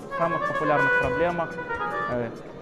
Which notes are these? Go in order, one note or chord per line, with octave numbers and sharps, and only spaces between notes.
C#5
C5
C#5
D5
C#5
C5
B4
B4
A#4
G#4
D5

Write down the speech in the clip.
самых популярных проблемах. Э,